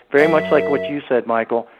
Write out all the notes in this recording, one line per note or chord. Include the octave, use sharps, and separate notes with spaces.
F#2 F#3 A#4 E5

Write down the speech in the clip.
Very much like what you said, Michael.